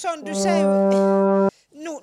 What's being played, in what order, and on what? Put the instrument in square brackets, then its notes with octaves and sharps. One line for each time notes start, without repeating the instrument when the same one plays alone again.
[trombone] G3